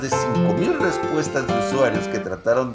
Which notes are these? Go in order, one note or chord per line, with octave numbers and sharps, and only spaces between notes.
C3 A4 C5
F3
F4
F4 A4
G4
F4 A4
F4
G3 D5 F5
D4
G3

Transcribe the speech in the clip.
de 5.000 respuestas de usuarios que trataron